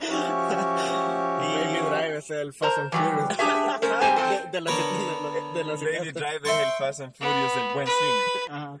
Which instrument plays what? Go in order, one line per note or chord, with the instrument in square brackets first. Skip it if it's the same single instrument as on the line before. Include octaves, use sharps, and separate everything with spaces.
[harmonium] F3 C#4 F#4 G4 C#5 E5
[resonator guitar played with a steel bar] A#4 C5 A#5
E3 F#3 G3
D4 G4 G#4 E5
C#4 A#4 C5
C3 G3 C4 G4 C5 G#5
C4 A4 C5
[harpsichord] D3 B3 A#4 B4 C#5
C5 E5 G5 C6 C#6
[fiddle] B3
B4